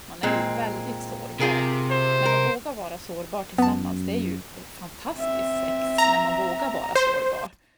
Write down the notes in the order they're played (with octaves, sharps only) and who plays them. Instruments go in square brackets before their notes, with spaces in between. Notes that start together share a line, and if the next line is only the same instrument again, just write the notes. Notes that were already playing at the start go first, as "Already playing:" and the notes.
[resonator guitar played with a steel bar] A#2 G#3 C4
[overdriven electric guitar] C3 [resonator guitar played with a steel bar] F4 G#4 A#4
[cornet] C5
[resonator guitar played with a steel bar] A#4
[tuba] F#2 [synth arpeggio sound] B3 A5
[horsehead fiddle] C4 E5
[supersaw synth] A#5
C5